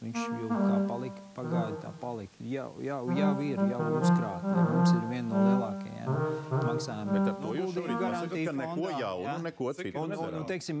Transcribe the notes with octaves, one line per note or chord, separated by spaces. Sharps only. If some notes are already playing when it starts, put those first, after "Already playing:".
A#3
A#3
G3
D#3
F3
D#3
F3
G3
G3
D#3
D#3
F3
G3
F3
D#3
F3
G3
C3
D#3
C3
D#3
G3
A#3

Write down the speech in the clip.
Viņš jau kā palika, pagaidu tā palika. Jau, jau, jau ir, jau uzkrāti. Ir. Mums ir viena no lielākajiem maksājumiem. Bet ar to jūs šorīt pasakāt, ka neko jaunu, neko citu Un, un, un, teiksim,